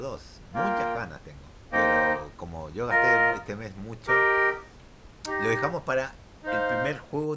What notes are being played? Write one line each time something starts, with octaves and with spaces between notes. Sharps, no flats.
A#3 F4 A#4 G5
A#3 D#4 C5 D#5 G5
F4 A#4 D#5
G4 A#4 D#5 G5
D#4 G4 D#5
D#4 C5 F5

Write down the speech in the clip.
2. Muchas ganas tengo. Pero como yo gasté este mes mucho, lo dejamos para el primer juego